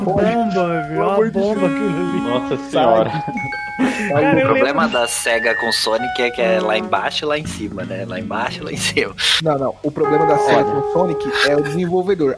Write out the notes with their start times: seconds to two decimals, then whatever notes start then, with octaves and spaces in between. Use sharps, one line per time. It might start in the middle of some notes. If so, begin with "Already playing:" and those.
0.16 F5
1.56 C#4
3.08 G#5
3.37 C#7
3.52 G6
3.94 E7
4.92 F7
5.25 A6
5.43 A#6
5.98 F#5
6.39 F#3
7.44 A1 F2
7.83 A#2 G#3
8.17 G2 A3
8.46 B2 F3
8.72 G#1 F#3
10.04 G4 G#4